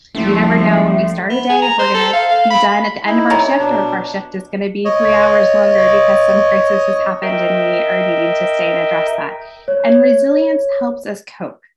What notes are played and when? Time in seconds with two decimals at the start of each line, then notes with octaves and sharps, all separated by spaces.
0.15 F#1 F3 G3 A3
1.30 B3
1.49 G#4
1.62 A#5
1.79 C5
1.94 A4
2.13 F5
2.29 F5
2.50 B5
3.05 D#4 E4
3.30 C#5 A#5
3.59 B2 D4
4.85 C#5 D#5
7.23 A#4 D#5 E5 G5
9.68 C#5